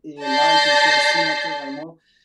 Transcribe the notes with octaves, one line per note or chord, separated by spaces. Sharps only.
D5 A5 G6 A#6 C7